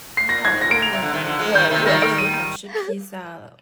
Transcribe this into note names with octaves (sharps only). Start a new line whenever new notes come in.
C7
A#2 A#6
G#2 G#6
A#2 A#6
D7
F7
C3
D3
C3 D#3
D3 F3
F3 G#3
D#3 G3 G6
C3 D#3
D#3 G3 A#6
D7
D#7
D#7